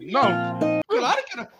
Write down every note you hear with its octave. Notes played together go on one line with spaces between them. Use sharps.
A#2 F3 C4 F4 F5
D#4 D#5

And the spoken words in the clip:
Não. Claro que era.